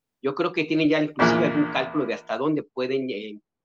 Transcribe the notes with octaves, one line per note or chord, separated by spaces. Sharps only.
A#1 E2 A#2 A#3 G#4 F#6